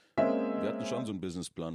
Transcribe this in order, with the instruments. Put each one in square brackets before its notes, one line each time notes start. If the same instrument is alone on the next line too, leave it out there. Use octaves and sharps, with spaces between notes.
[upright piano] G#3 A#3 C4 C#4 D#5 E5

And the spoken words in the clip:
wir hatten schon so einen Businessplan.